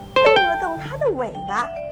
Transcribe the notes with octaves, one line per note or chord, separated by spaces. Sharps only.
C5
A4
G5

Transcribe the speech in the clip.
动了动它的尾巴，